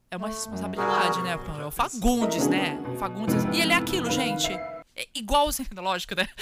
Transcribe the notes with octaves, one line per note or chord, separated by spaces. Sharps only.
A3
F#2
G3 F#4 G#4 A#4
A3 E4 A#4 D#5
D3 B3 C#4 D4 F#4 G#4
B2
F2 G#2 C3 E3 G#3 B3
D#3 B4 F5
E5 C7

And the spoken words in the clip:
É uma responsabilidade, Caramba, né? É o. Fagundes, né? Fagundes. E ele é aquilo, gente. É igualzinho, lógico, né?